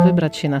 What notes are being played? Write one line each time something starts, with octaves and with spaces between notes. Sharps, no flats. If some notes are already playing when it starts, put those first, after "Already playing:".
Already playing: F3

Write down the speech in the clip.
wybrać się na